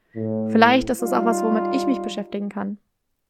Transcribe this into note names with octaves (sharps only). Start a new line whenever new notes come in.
A2
G3 D#4 F4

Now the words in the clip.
Vielleicht ist es auch was, womit ich mich beschäftigen kann.